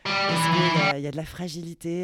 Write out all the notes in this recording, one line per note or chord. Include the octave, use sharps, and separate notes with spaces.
G3
E3
E3
G3